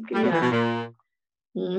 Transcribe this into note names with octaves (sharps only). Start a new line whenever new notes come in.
G3
B2
E3
B2
A#2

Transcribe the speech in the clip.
criar um